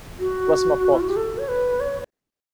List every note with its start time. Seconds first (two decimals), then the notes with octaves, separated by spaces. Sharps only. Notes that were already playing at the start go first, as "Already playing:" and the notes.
0.19 F#4
0.93 E4
1.00 F#4
1.09 G4
1.16 A4
1.38 C#5
1.48 B4
1.80 C#5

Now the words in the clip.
Próxima foto.